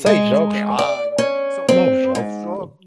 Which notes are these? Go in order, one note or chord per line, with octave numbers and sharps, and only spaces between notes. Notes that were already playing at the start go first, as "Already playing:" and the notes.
G#3
D5
C#4
C4
G#2